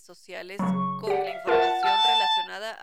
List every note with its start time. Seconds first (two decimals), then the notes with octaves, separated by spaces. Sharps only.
0.59 C#3 F#3 C#6
1.07 G4 D5 F#5
1.27 E5 F5
1.47 F4 A#4 E5 F#5 A5
1.83 A5 E6